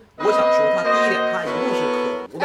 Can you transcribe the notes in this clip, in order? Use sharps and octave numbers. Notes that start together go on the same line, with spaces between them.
B3 C4 B4 D#5
A#3 F#4 C5 D#5
B3 E4 F#4 A4 A#4 C#5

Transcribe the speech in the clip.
我想说他第一点，他一定是可读的。